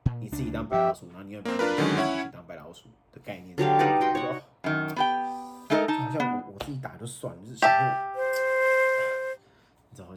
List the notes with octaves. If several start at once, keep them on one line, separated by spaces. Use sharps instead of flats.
A#2
C#2 D4
G2 F3 G4 E5
A#3 C4
D4 F4 A#4 B4
D3 D#3 F#3 G#3 C#4
C#4 E4 C#5 F#5
D3 F#3 G4 F5
G3 D#4 B4 D5
F#4 G5 C6
C#5 F#5
F#2 D#3
B3 G4 G5
G#3 A3 D#4 A4 A#4
D#4 A5
B3
G4 E5 A5
C5